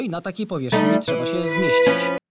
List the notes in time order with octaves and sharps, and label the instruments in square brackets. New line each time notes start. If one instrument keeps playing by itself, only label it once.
[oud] G3 A3 D#4
E3
[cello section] B4
[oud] F3 C#4